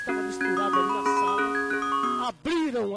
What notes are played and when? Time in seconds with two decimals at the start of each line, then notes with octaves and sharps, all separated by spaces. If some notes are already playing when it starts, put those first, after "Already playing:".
Already playing: G#6
0.09 C#4 F#4
0.41 C#4 F#4 G#6
0.57 D#6
0.73 C#4 G#4 C#6
0.89 B5
1.05 C#4 G#4 B5
1.17 B5
1.28 D#6
1.38 C#4 G#4 F#6
1.55 G#6
1.70 C#4 G#4 F#6
1.82 D#6
1.92 C#6
2.03 B3 F#4 D#6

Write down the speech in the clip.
estava misturado ali na sala, abriram